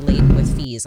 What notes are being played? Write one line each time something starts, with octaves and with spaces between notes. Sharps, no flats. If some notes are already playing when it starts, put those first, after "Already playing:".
F3
A#2
C3
D#3